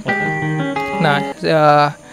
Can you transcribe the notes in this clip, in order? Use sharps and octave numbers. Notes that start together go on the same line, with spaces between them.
G#3 G4
D#3
D#3
C#4
C#4 G#4
G3
C#4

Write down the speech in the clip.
Mm-mm. nah eh,